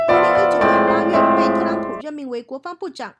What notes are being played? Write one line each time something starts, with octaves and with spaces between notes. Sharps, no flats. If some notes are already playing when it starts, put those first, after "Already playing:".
Already playing: E5
F3 B3 F4 A4 D5
D5
A2 G#3 C4 D5
C5
A2 G#3 C4 E5